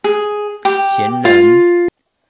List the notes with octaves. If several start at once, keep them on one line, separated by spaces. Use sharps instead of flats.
G#4
G4
F4